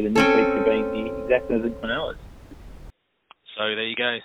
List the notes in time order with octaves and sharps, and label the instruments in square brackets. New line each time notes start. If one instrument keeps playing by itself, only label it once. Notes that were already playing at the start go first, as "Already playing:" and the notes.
[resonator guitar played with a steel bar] C4 C#4 A4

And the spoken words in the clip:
the new feature being the exactas and quinellas. So there you go.